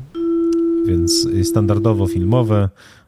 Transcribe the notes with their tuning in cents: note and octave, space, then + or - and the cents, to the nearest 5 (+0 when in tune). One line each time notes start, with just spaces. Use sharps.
E4 +25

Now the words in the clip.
więc standardowo filmowe